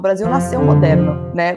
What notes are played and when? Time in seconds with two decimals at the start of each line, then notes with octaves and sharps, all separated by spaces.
0.23 F2 C3 F3
0.57 D3
0.91 F3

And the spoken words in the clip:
Brasil nasceu moderno, né?